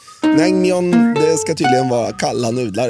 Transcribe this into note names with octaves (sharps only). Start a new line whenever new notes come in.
D#4
A#3
A4
F#5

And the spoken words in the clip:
Naengmyeon, det ska tydligen vara kalla nudlar.